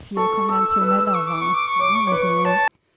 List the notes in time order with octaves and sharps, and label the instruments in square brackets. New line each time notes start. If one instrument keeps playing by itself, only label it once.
[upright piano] A4 [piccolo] C#6
[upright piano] A4 [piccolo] E6
[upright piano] B4
[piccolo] C#6
D6
C#6
D6
C#6
[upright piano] C#5 [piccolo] D6
[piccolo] C#6
[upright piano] B4 C#5 [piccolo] D6
[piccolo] C#6
[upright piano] C#5 [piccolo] A5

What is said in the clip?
viel konventioneller war. Ne? Also